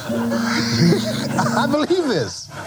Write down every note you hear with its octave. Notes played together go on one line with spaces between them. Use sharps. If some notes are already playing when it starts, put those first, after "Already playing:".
A#2 A#3
G#3
A#2
G#3
C#3
G3 A#3